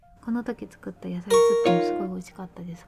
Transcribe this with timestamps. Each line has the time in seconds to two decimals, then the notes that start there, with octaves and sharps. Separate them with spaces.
1.31 A#4 C#6
1.66 D#4 F4 C#5